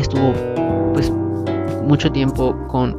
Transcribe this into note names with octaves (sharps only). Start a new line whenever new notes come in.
B2 F5 A5 B5
E3
F#3 C#4 E4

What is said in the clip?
estuvo pues mucho tiempo con,